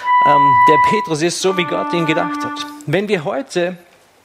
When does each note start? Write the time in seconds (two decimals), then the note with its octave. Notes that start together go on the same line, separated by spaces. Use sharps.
0.02 B5
1.42 D4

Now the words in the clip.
ähm, der Petrus ist, so wie Gott ihn gedacht hat. Wenn wir heute,